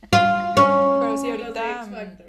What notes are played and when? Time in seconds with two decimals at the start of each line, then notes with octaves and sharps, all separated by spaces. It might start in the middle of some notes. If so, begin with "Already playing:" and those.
0.13 F4
0.57 C#4